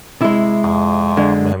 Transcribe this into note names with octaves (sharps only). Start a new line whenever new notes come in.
C3 G#3 E4
D3 G#3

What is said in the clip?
a mnohem